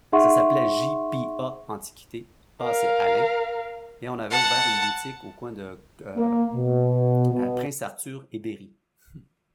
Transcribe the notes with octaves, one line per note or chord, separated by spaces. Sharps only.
D#4 G#4 E5 F#5 C6 C#6
A#4 F5
F#5 A5
A#3
B2
B2